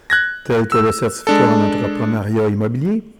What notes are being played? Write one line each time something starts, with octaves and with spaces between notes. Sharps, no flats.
F#6 G#6 A#6
E6
G#3 D4 A4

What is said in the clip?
tels que le certificat en entrepreneuriat immobilier,